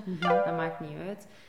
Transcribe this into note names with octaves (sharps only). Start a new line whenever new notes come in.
B4 D5 F5 G5